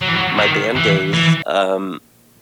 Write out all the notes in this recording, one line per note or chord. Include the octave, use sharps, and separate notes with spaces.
F#3
E3
F#3
D#3
E3
E3